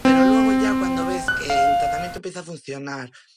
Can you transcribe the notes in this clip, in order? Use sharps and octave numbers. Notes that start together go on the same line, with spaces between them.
C4
F#6
F5